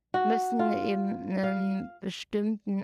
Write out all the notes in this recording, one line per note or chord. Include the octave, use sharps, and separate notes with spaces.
F#4
F4
F5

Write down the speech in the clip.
müssen eben einen bestimmten